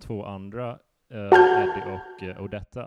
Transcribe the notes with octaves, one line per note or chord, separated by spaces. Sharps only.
F#4 A5 F6 G6